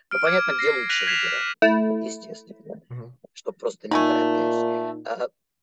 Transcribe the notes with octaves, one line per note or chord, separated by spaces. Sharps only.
F6 D7
D6 F6 G#6
A#6 C7
F#6 A#6 B6 D#7 F7 F#7
G#6 B6 C7 E7 F7
A3 E4
A#2 A3 D#4 G#5 B5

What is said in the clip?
Ну, понятно, где лучше выбирают, естественно, угу. чтобы просто не торопясь. А